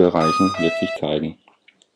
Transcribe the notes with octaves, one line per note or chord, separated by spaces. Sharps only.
D#6
E5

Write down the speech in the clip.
erreichen, wird sich zeigen.